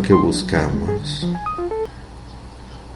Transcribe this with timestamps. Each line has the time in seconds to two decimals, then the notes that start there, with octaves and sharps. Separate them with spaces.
0.12 C6
0.24 D4
0.41 F#3
0.57 C#3
0.74 G#3
0.88 G#4
0.99 D3
1.22 F3
1.35 G#5
1.46 D#6
1.58 F4
1.71 A4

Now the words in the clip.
que buscamos.